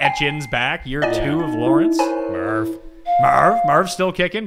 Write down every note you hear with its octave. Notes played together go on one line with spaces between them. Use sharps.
G5 G#5 C7
E4 F4 D5 D#5 F#5 G#5
D#4
E4
A#4 C5 C#5 G#5 A5 B5
F5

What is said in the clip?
Etchen's back, year Yeah. two of Lawrence. Marv. Marv, Marv's still kicking.